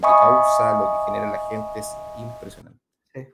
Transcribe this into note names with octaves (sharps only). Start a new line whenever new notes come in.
D#5 E5 G#5 B5 C#6 D#6